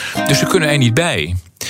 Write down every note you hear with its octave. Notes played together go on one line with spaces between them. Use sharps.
C4 D#4 F5